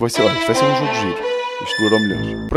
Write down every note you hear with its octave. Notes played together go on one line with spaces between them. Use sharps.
E4
C4
A3
B4
A6
A1